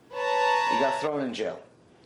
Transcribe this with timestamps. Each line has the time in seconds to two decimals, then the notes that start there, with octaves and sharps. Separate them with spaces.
0.13 B4 C#5 A5 A#5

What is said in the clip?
He got thrown in jail.